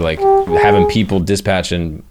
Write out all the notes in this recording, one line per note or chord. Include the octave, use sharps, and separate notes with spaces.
G4
G#4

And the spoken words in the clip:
like having people dispatching,